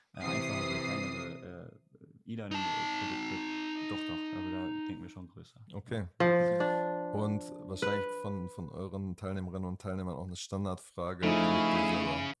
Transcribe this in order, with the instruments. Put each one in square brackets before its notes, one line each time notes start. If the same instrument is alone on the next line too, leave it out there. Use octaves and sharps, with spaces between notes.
[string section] C3 E3 D#6 C7
[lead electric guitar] D#4 A5
[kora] F3
D4
B4
[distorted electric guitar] C#3 [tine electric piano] F3 A3 D#4 [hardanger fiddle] E4 G#4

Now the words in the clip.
äh, einfachere, kleinere äh, E-Learning-Produkte. Doch, doch. Also da denken wir schon größer. Okay. Ja. Und wahrscheinlich von, von euren Teilnehmerinnen und Teilnehmern auch eine Standardfrage, wie legt ihr selber